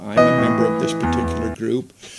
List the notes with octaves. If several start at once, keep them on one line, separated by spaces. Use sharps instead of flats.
E3 D#5
A2
E3
E3
E2
E2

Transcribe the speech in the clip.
I'm a member of this particular group